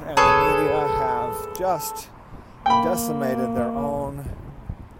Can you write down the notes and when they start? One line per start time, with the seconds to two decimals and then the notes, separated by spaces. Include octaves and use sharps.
0.17 G#4 A4 B4 C#5
2.66 A#3 G5 B5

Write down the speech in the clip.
and the media have just decimated their own